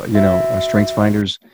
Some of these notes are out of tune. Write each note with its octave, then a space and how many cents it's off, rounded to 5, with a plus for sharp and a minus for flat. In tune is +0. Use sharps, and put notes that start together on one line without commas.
F#4 +0 E5 +0